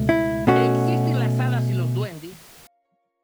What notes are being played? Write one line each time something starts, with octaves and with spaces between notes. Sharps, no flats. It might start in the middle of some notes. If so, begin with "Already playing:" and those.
Already playing: C#2 B2 A3
E4
B2 A3 C#4 F#4